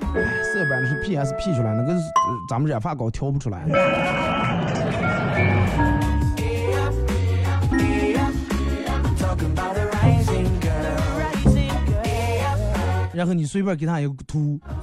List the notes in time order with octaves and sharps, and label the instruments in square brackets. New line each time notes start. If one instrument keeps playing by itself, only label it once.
[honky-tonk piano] F#3 A3 A4 [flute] G#6
[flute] E5
[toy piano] C6
[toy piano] C#5 [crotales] E6 C#7 D#7
[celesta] F#5 F6 C#7
[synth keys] G2 F#4 G#5 [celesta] A6 C#7 D7
[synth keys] G#2 [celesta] D4 A#5 G#6
[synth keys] G4 B4
[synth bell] C4 C#4 E4 A#6
[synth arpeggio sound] A#2 D#3 C4
A4
A1 D2 C#3 G#3 C5